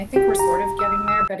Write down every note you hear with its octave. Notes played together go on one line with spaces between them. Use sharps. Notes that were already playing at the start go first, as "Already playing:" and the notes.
G4
A#5
E6
E6